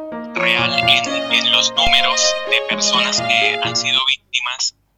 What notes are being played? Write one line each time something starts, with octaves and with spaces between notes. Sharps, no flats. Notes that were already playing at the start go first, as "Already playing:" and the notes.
Already playing: D#4
A#3
F3 C#5
A#2
F5
A#2
C#4 D#5
A#3
C5
A#3 F5
C5
D#5
C5
G#4 C#5
G#3
D#5
G#3
A#2 F5
G#4
A#2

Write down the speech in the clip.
real en, los números de personas que han sido víctimas